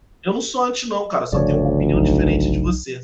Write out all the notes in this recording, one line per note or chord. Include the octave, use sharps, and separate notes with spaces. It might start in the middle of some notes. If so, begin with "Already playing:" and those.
G1 D2 C#3 F3 C#5 D5
B1 F#3 D#4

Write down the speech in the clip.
Eu não sou anti, não, cara. Só tenho uma opinião diferente de você.